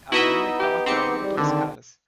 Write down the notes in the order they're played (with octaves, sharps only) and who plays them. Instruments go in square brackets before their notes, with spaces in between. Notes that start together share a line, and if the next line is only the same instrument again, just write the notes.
[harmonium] B3 D#4 [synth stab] E4 D#5 E5 [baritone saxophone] F#4
[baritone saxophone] G4
[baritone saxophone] G#2 [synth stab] C4 G4 C#7
[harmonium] G3
[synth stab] D3 [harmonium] D#3 C4 D4